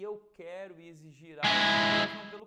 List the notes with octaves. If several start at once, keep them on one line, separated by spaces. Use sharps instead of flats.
G#3 E4